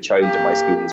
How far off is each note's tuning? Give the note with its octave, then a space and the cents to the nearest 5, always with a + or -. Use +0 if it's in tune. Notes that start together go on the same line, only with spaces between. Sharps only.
A#3 -15 G4 +20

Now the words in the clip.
child in my school is